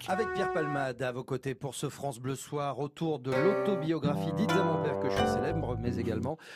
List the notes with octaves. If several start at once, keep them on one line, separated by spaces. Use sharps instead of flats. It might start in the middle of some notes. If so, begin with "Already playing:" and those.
F#4
C3 G3 C#4 G4 D5
G2 E3 G3 D4
E4 F4 B4
F1 A3 C4 D5 F#5
G#1
F#2 B2